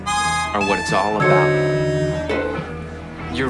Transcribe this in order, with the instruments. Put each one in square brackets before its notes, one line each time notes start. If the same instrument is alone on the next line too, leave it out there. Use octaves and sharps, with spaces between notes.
[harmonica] G#5 C6 D#6
[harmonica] A5 [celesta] E7
[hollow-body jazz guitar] D3 F#3 C5 [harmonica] D#4 [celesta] E6 G#6 C#7
[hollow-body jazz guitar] A4 B4 C5